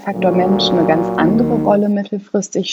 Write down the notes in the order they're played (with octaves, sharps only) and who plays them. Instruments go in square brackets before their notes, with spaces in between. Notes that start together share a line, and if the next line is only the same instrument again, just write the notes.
[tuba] D2 [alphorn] A#2 [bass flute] F#3
[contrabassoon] D#2 [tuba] D#3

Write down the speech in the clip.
Faktor Mensch eine ganz andere Rolle mittelfristig